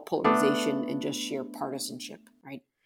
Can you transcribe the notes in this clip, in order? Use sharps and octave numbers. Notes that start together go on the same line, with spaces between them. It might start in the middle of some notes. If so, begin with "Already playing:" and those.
A3 B3 D4